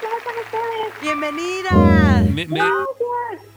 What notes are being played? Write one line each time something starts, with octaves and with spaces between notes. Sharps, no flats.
D6
E2 G2 F#3 G#3 A#3
G4 D#6 F#6 G6